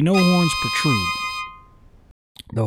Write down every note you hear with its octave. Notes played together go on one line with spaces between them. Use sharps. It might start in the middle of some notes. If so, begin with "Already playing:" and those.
C6 D#6